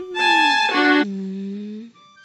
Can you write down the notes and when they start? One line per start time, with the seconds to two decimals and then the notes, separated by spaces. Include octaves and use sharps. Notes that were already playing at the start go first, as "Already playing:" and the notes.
0.16 G#5 A5
0.71 D4 F#4